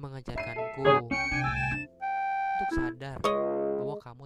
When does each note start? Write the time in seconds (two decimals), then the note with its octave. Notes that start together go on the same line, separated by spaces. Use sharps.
0.36 E5 C7 D#7
0.56 A4 E5
0.85 G1 G#4 C#5
1.11 C#2 C#4 G5 C#7
1.31 C3 D4 G5 G#5
1.44 D1 C2 A5 E6
1.56 E7
1.71 D4
2.02 G5
2.71 E4
3.24 C#2 G#3 C#5 D#5